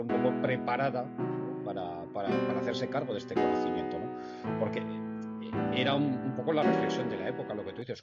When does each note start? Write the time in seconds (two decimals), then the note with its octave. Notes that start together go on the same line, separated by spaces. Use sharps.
0.09 B2 G#3 B3 E4
1.18 C3 D#3 F#3
2.27 B2 G3 C4
3.36 F#3 B3 D#4 G#4
4.44 A2 E3 A3
5.53 A2 E3 G3 B3 D4
6.62 E3 G3 A#3 C#4 F#4